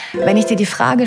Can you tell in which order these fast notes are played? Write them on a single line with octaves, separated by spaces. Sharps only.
F4 B4 C5 E5